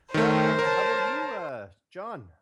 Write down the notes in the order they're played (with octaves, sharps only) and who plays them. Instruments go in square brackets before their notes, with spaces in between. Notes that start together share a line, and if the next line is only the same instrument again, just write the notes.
[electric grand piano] D#3 A3 [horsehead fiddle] A#4 C#5 [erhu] C5
[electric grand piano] A#4 [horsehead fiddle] C#5 A5